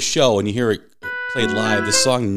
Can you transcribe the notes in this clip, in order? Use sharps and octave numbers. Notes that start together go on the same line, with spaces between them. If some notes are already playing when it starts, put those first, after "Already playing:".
B4
A3 F#4
E4
C5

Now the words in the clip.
show and you hear it played live, the song